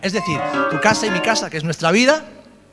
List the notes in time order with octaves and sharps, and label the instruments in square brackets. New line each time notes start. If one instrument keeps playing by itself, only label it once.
[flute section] F5 C6 [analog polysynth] C7 C#7 E7
[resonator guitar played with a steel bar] D#3 F#5 [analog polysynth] D4 C#5
[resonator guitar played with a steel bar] C#4 E4 G4 [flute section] D6 D#6 G6
[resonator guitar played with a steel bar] G#4 [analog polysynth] C#5 F5
[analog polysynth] C#4 D#4 [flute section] F5 A#5
[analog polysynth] D#4 F#4 D5 [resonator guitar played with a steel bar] F4 C#5 [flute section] A5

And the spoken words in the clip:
Es decir, tu casa y mi casa, que es nuestra vida,